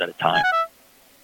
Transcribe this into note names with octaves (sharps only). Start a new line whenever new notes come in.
G#5
F#5
E5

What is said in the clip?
at a time.